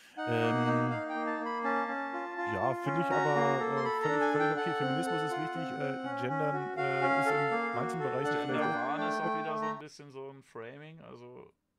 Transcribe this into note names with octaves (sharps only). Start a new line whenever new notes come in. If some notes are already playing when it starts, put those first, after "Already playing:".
D#4 F#5
A#3
D#4
D#4 F5
G5
A#3
A5
A#3
B5
C#4 A5
C#4
F4
F4
F4
C#4
F#4 A#5
A#3
A4
C6
A4 B5
A#5
D4
G#5
A4
G5
A4 F#5
C4
A4
F4
C4
C4
C#4
C#4
F#4
F#4 F5
C#4
A4
A#3
F#4
A4
D4 F#5
A#3
G5
D4
A3 G5
A3
A3
A#5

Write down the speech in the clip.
Ähm, ja, finde ich aber äh, völlig, völlig okay. Feminismus ist wichtig, äh, Gendern äh, ist in manchen Bereichen vielleicht auch. Genderwahn ist auch wieder so ein bisschen so ein Framing, also